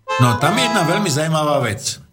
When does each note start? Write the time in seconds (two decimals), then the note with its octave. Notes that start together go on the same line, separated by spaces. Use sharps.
0.09 A4 C5
0.24 G#4 B4
0.40 F4 A4
0.56 E4 G#4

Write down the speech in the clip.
No tam je jedna veľmi zaujímavá vec.